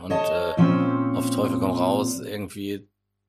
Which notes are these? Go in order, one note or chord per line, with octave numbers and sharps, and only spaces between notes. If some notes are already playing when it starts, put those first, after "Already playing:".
C#5 D#5 A5
A#2 F3 C4 C#4